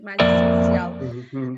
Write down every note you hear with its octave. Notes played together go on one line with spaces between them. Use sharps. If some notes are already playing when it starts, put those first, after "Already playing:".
F2 A#3 A#4 D5 E5